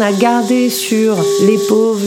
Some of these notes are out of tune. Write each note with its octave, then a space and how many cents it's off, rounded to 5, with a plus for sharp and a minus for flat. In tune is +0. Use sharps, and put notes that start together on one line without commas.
G4 -20
G4 +35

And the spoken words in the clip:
a gardé sur les pauvres,